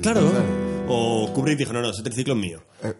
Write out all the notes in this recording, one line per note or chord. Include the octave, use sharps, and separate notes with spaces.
E3 G3 B3 F#4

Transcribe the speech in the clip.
Claro. ¿sabes? O Kubrick dijo, no, no, ese triciclo es mío.